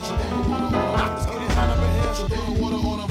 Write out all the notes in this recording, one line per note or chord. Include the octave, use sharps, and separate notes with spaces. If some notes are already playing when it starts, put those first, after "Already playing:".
Already playing: B2 F#3 A3
A#3
B3
C4
C3 F3 G#3 B3
A3
B3
D3 F#3 A3 C#4
C#4
D4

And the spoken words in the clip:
So throw the water on 'em. Ah, it's getting hot up in here. So throw the water on 'em.